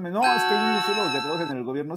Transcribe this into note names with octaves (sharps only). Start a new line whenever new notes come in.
F#4 A5 E6 G6 G#6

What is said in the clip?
me- No, es que hay un sociólogo que trabaja en el gobierno.